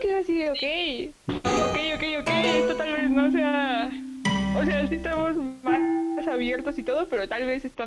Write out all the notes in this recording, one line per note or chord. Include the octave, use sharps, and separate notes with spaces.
B3 G4 G#4
D#5
D2 E4
F#4 B4 F#5
C4 D4
C2 G3 B5
E4 G5